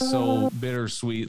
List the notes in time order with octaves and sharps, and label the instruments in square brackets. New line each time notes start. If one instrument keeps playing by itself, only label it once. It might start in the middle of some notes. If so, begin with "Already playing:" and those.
[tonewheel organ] C4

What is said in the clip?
so bittersweet,